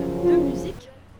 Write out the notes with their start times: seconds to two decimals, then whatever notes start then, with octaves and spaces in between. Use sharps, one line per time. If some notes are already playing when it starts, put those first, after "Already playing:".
Already playing: F#2 C#3 F3
0.23 F4